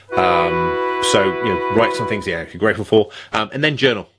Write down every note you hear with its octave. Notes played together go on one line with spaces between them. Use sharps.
E4 F#4 B4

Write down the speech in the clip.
Um, so, you know, write some things if you're grateful for, um, and then journal.